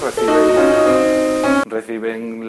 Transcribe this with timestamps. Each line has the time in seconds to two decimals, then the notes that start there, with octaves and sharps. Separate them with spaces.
0.17 A4
0.28 D#4 F#4
0.49 D#4
0.56 C#4 F4
0.71 D#4 F#4
0.86 C4 D#4
1.44 C#4